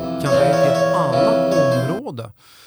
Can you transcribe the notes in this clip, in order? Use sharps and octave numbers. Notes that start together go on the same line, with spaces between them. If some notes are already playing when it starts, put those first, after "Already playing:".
Already playing: F2 C3 E3
C#5
E2 C#3 F3 C5
C#5
E5
C#5
F2 C#3 E3
C#5
C5